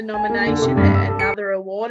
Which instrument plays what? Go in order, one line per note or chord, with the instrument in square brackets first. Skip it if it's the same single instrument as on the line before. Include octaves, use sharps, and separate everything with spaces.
[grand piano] G#5
A#3
D3
C3
G2
E6
A4
C#7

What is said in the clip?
nomination, another award.